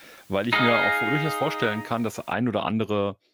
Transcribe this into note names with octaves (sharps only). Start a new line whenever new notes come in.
D#4 G#4 D#5 F5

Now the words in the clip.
weil ich mir auch durchaus vorstellen kann, dass ein oder andere